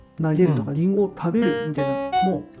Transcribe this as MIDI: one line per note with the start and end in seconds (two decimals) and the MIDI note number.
1.42 1.66 58
1.78 2.08 61
2.13 2.27 78